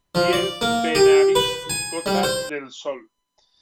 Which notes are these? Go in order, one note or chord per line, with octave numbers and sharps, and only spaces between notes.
F3
D5
A#3
G4
B4
G#5
G3
C5